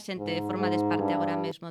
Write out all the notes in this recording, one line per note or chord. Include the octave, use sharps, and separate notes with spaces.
G#2
G#2
G2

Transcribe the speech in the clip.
xente formades parte agora mesmo